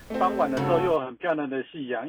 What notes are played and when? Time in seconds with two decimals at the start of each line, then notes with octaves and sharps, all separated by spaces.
0.10 A3 C4
0.57 G2 C#3 C#4 F#4 A4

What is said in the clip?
傍晚的时候又有很漂亮的夕阳。